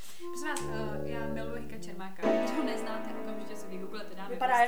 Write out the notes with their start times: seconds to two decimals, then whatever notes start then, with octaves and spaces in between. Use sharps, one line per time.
0.20 F4
0.60 D2
0.91 C#5
1.74 F3
2.23 A3 B3 C#4 D#4 E4 G4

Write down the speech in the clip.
Prosím vás, uh, já miluji Hinka Čermáka. Kdo ho neznáte, okamžitě si vygooglete, dáme Vypadá prostě.